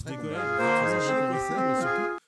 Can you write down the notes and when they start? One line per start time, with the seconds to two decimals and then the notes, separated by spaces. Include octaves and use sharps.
0.09 D4
0.33 F4 G#4
0.58 A#3 C5
0.82 D#4 G#4
1.07 C4
1.32 G4
1.55 C4
1.80 F4 G#4